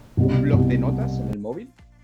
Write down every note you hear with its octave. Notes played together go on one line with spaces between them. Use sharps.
C2 B2 G3
C2 B2 G3